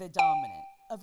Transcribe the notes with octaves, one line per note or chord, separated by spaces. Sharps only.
G5